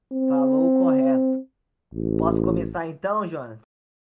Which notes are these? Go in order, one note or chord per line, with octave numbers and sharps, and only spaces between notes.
C4
A1